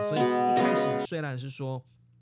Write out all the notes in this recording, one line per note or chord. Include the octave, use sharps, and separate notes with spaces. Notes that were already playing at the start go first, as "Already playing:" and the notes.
Already playing: G#3 D#5
B2 B3
C#3 G#3 B3 D#5
B4